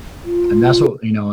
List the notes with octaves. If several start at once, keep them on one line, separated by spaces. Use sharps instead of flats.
F4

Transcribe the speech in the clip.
And that's what you know.